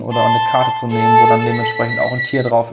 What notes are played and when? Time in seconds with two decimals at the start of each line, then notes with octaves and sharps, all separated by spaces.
0.12 A5 C6
0.90 A4 A5
1.54 B6